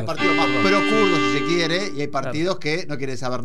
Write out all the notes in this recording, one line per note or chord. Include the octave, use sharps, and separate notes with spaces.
D4 G4